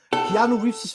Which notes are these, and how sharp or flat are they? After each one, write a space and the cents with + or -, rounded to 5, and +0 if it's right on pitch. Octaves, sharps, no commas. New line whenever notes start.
A4 +10 F#5 +35